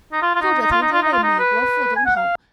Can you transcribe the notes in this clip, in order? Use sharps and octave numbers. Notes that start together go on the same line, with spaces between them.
D#4
F4
F4
D#4
D#4
F4
D#4
F4
D#4
F4
D#4
B4
G#5
F#5
F5